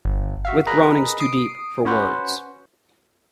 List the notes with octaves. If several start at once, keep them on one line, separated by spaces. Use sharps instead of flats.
G1
F#4 E5 F5
G#4 A#4 B4 D#5 A#5 B5
D#6 C7 D7
C#4 F#4 B4 C5 F#5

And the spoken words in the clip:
with groanings too deep for words.